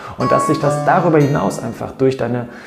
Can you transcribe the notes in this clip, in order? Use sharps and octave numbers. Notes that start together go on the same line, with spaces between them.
C#4
D3
A#4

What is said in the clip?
und dass sich das darüber hinaus einfach durch deine